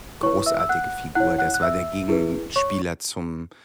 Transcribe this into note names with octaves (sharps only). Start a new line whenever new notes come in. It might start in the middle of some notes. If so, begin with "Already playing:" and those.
E4 B4 C#5 C#6
E5 E6
E6
F#5 F#6
E4 C#5 F#5 F#6
F#5 F#6
F#6
E5 E6
E4 G#4 B4
C#5 C#6